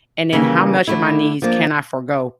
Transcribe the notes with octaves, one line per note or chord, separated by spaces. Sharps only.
C#3 E3 G3 A#3
D3 A3 E4
F3 A#3 D4